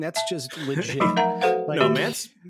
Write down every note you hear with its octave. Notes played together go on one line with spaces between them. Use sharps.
E5 A5
F3 F#3 A3 D#4 B5
A#4 E5 F#5 A#5
F#4 A4 B4 C5 F5 F#5
D#3 A3 F#4 G4 E5